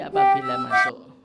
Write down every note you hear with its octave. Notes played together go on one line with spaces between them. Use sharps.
G4
E6
E5 F#5 D6 G6